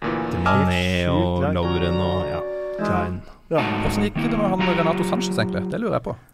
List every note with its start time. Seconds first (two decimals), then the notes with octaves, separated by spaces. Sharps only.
0.02 D2 A#2 E3
0.46 D#5 G#5 A5 D6 E6 F6
1.63 D3 F#3 C#4 D5 A#5
2.79 E3 G#3 D#4 E4
3.58 G#2 F#3 A3 D#4 F#4 A5
4.15 D#3 A#3 E4
4.59 F#3 F4 G4 F#5 A#5